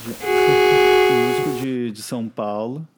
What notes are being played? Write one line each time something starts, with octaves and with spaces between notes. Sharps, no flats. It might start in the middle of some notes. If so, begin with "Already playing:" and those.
F#4 G#4